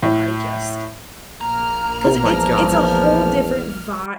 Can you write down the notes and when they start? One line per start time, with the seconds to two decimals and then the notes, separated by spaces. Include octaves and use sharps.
0.03 A2
1.41 A#1 A#3 A#5 F6
2.24 E2 F3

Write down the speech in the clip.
That I just. 'cause Oh it's, It's a whole different vibe.